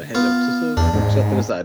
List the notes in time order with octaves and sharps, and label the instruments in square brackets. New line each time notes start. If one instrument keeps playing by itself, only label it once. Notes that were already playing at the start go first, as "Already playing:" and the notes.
[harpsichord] B3 F4
[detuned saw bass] E2 [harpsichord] D4
[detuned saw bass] G#2